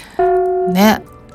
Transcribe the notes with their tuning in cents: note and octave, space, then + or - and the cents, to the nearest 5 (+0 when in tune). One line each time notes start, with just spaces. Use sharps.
F#4 +0 F5 +0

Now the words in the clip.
ね。